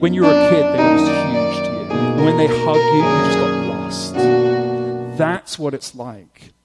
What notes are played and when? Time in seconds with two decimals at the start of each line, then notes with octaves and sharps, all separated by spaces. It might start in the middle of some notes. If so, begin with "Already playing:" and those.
Already playing: F#2 F3 B3 D#4
0.22 D4
0.78 F#2 D#3 A#3 D#4
1.06 D5
1.34 D5
1.89 B2 A#3 D#4 G#4
2.18 A#4
2.47 A#4
2.74 A#4
3.02 F#2 D#3 A#3 D4 G#4
4.14 B2 A#3 D4 F#4